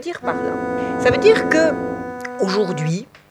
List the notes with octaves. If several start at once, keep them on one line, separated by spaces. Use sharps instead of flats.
A1 F2 B3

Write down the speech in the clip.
dire par là? Ça veut dire que aujourd'hui,